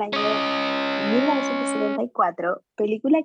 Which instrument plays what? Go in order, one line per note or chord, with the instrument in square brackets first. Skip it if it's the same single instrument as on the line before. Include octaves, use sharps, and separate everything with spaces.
[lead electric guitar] C#4 D#5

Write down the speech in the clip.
año 1974, película